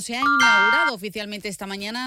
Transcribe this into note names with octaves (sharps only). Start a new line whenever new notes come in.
D6 F6
A#5 F6 G6 C7 G7